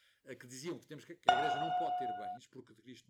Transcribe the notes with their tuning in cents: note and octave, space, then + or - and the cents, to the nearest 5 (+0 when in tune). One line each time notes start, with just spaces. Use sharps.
F#5 -40